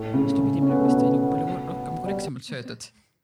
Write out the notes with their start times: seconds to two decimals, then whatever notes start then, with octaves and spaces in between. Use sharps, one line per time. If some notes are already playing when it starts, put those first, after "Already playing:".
Already playing: A2 A3
0.14 C#3 C#4
0.38 A2 A3
0.62 C#4
0.70 B3
0.79 A3
0.87 B2 B3
2.06 G3